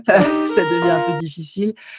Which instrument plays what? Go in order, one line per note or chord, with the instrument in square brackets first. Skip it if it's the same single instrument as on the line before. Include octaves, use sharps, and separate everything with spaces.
[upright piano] D4
[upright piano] D#4 [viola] G4
[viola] A#4
[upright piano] F4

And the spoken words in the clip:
ça devient un peu difficile.